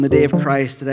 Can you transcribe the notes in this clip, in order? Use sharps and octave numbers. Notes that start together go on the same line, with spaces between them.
F2 C3
D3 F3